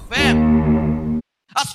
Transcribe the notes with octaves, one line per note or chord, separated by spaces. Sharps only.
D#2